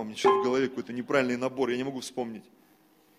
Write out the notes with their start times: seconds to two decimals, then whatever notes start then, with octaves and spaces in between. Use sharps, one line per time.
0.25 G4 G#5 C6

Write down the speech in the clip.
У меня сейчас в голове какой-то неправильный набор, я не могу вспомнить.